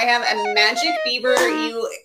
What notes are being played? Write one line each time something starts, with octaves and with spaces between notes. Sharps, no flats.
F#5
A#5
F#5
F5
F5
F5
D#5
C#5
F4
D#4